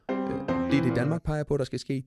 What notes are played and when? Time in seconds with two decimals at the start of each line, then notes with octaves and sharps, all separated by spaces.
0.09 G3 C4 C5
0.29 C#3
0.48 F2 C4 C5
0.69 E3
0.89 A#2